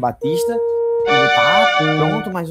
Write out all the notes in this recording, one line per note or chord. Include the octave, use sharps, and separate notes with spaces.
A#4
D5 F#5
D#3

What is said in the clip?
Batista, ele tá pronto mais